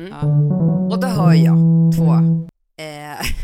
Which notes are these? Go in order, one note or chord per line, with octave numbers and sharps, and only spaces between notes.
D3
F#3
E3
F#3
D3
E3
E3